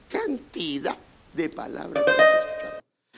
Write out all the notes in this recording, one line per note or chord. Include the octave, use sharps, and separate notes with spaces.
D5
C5
D#5